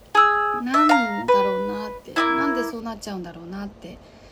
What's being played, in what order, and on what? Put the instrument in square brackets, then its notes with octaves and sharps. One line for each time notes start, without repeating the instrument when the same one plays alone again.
[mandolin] G#4 E6
E5
F5 A#5
B4
A#3 B3 E4